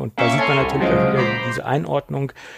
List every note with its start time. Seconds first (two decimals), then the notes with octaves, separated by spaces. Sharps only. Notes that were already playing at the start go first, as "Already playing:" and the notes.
0.18 A#3 C#4 E5 C#6 D6 E7
0.38 A4 C#5 G#5 A#5 C6 F6
0.60 C2
0.79 C#2 C#3 F3 F#3 G#3 D7
1.16 C5 A#5 B5 D6 G6 C7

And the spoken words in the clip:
Und da sieht man natürlich auch wieder, wie diese Einordnung